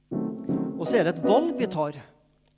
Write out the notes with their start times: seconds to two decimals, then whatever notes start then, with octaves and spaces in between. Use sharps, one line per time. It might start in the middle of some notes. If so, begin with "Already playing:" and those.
0.11 D#3 F#3 A3 C4
0.49 D#3 F#3 A3 C4
0.86 B3 D4 F#4 B4 D#5
1.23 B3 D4 F#4 B4 D#5
1.59 F#3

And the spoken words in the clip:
Og så er det et valg vi tar.